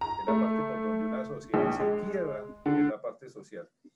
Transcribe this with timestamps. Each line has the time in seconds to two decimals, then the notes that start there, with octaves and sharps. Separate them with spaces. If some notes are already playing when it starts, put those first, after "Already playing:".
0.01 A#5
0.28 A3
1.54 A#1
1.80 G#3
2.66 D3